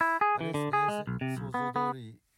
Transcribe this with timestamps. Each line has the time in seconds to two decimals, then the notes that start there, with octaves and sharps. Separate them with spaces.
0.01 E4
0.21 G#4
0.41 E3
0.54 D3
0.73 G#4
0.88 G#3
1.07 B1
1.21 C3
1.37 B1
1.54 B3
1.76 B3